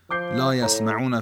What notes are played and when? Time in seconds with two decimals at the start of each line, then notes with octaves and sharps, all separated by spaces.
0.11 F3 D6 G6 C7
0.61 A2 C#5 A#5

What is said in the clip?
لا یسمعون